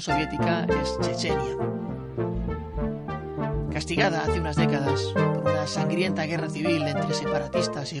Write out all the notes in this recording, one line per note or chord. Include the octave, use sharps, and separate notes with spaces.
C2 F5 A5
A#2 F3 A3
C2 A4 C5
A#2 F3 A3
C2 G4 A#4
A#2 F3 A3
C2
A#2 F3 A3
D#2 A4
D3 A3
D#2 G4
D3 A3
D#2
D3 A3
D#2 A4
D3 A3 A4
G2 G4 A#4
D#3 G3 A4 C5
G2 C5 D#5
D#3 G3
G2
D#3 G3
G2 D5 F5
D#5 G5
D#3 G3 D5 F5
A#4 D5
C2 A#4 D5
A#2 A3 C5 D#5